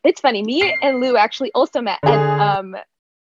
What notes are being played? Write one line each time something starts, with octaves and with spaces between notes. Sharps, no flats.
C7
D3 G#4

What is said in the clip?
It's funny, me and Lou actually also met at um